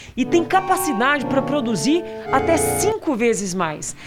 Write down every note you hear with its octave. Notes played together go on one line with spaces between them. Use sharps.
A#2 D3 B3
F#4 G5 A#5
B2 D#3 F3 A#3 C#4 D4
A3
F2 A#2 D3 G#4 F5 F#5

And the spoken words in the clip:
e tem capacidade para produzir até cinco vezes mais.